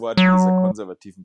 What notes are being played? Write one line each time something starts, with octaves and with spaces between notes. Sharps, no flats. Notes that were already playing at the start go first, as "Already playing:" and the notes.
F#3